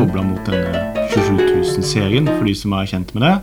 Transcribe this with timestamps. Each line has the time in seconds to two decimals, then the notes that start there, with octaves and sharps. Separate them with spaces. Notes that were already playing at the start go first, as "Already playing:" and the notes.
Already playing: C5 D5
0.08 A2
0.22 A3
0.36 A2
0.51 A2 B4 C#5
0.66 A3
0.73 D5 E5
0.81 A2
0.95 A3 C#5 D#5
1.09 A3 A#4
1.17 G4 A4
1.24 A2
1.38 D3 F#4 G#4
1.54 F3
1.68 D3
1.83 D3
1.98 D3
2.12 D3
2.26 F3 D#4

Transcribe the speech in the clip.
kobla mot denne 27 000-serien, for de som er kjent med det.